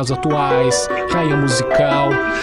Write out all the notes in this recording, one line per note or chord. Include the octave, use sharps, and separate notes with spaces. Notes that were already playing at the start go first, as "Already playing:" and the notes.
F#4
F#4
B4
D5
F#4
E4
G4
C5
E5
E4
G4